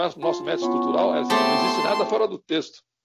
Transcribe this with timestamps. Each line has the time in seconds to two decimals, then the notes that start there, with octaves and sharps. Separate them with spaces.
0.22 F4 G#5 A5
0.62 B3 C#4 E4 C#6
1.30 A3 C4 G4 G#4 C#5 G5 A5 C6